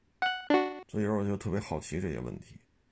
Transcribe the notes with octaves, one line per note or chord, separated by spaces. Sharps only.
F#5 F#6
D4 F#4